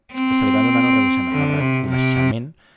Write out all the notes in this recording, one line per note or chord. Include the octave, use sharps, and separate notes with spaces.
C4
D3
C3
C3